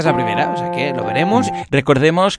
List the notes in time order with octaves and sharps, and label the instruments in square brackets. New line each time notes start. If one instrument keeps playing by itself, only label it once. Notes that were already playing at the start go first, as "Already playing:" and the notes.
[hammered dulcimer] F3
C5
G5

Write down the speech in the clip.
es la primera, o sea que lo veremos. Recordemos